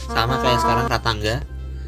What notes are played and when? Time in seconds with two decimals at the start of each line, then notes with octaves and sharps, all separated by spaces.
0.09 A#3
0.27 A#3
0.45 E4
0.63 A#3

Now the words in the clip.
sama kayak sekarang Ratangga.